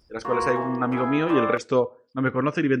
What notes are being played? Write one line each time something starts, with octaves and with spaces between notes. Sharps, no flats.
A#3 F4 F#4
E3
G#4 B4 E5 G5
A4 C5 D5 F#5